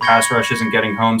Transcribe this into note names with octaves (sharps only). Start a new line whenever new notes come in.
B5 C#6 G#6 A#6 C#7 G7